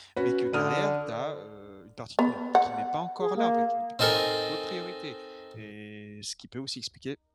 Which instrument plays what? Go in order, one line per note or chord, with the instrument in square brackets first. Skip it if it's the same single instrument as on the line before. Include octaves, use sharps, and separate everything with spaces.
[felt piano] C#4 F#4 B4
[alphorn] D3 [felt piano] D#6 F6 D#7
[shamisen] B3
F#5
[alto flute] G#4
A#3
[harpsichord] C4 D#4 A4 A#4 G#5